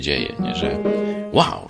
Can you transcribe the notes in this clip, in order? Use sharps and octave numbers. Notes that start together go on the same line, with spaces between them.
A#3
F#3
G#3
G#3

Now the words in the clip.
dzieje, nie? że wow,